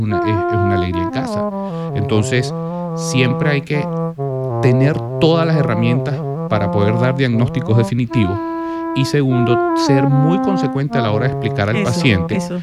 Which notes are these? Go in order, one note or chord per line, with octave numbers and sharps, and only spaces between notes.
F4
E4
F4
E4
C4
G#3
G3
E3
C#3
A#2
C3
C#3
E3
F3
E3
F3
E3
C#3
C3
A#2
C3
A#2
C3
C#3
E3
F3
E3
C3
C3
E3
C#3
E3
F3
C3
E3
G3
E4
F4
E4
F4
F4
E4
C#4
C4
A#3
C#3
E3
F3
E3
F3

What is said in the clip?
una, es, es una alegría en casa. Entonces, siempre hay que tener todas las herramientas para poder dar diagnósticos definitivos. Y segundo, ser muy consecuente a la hora de explicar al Eso, paciente eso,